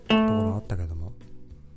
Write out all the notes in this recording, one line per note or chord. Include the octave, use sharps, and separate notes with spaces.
A3